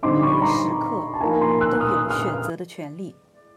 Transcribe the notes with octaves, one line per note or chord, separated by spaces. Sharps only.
D3 G3 C4 D#4 C6 D6
B5 C#6
A#5 C6
A5
F3 A#3 D#4 G#5 A#5
A#5 C6
E6 F#6
D#6 F6
D#6 F6